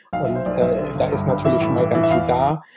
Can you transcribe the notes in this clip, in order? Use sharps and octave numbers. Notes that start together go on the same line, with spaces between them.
B1 F5
E5
B1
C5
B1 D5
B1 E5
D3
G1
G2
G2
E3 E5
A2
E3
E3
E5
E2 F5